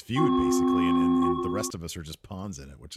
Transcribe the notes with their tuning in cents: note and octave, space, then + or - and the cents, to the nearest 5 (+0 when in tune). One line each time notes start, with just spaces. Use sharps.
C4 -10 F4 +40 C#6 +0